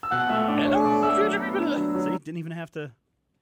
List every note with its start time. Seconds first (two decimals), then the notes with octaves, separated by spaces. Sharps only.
0.03 E6
0.11 B2 F#5 F#6
0.29 A3 E5 E6
0.48 D4 D5 D6
0.67 B2 C#5 C#6
0.85 B2 D5 D6
1.03 A3 E5 E6
1.21 F#3
1.39 B3
1.58 D4
1.77 F#3
1.95 F#3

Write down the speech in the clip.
Um, Hello, future people. See, didn't even have to.